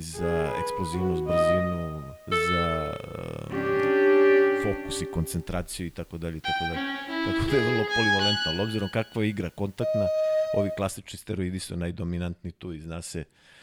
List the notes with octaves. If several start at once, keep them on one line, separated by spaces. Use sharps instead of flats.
G#4
B4
F#4
D#5
A4
C#4 D4 G4
G5
C#4
E4
G#4
G#5
F#6
D#5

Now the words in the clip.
za eksplozivnost, brzinu, za um, fokus i koncentraciju i tako dalje i tako dalje. Tako da je vrlo polivalentno, ali obzirom kakva je igra kontaktna, ovi klasični steroidi su najdominantni tu i zna se